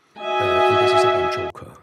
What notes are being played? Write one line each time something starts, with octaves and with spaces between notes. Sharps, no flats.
F#4 D#5 E5 G#5